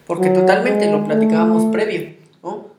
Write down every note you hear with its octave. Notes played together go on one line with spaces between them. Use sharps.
F#3
G#3
A3